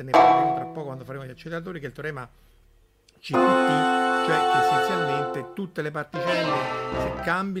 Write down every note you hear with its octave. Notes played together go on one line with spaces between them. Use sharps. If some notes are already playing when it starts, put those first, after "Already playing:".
E3 E4 F#4
C4 F4 F#4 A4 F#5 D#6
F4 C5
C4 D#4 E4
B2 A3 C5 D5
A4
C2 C3 D#5
E5 G5